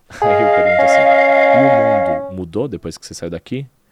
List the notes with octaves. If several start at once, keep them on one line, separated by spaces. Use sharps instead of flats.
G#4 D#5 F5
C#4